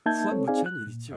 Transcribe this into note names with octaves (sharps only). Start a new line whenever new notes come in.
A#3 D#4 E5 A5 G6 G#6
G#3 C4 A4 C#5
C4 D#4 G#4 D5 F5 G#5
F#6
A#2